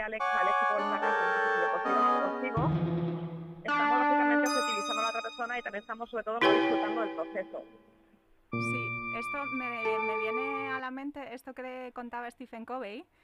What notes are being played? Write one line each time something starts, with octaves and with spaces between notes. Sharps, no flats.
C#5 F#5 G#5 C#6 D6
G#3 D4 D5 F#6
A4 A#4 C#5 G5 A5
B3 C#4 G#4 D#5
C2 F2 D#3 E3
E3 F3
D4
D#6
E4 G4 B4 C#5 G5 G#5
A#2 D6
A4